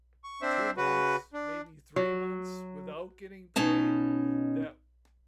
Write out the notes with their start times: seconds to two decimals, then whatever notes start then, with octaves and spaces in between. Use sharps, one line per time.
0.24 C#6
0.42 C4 D4 C5 E5
0.77 C#3 F#4 B4
1.34 D4
1.96 F#3
3.56 B2 C#4 D#4 A5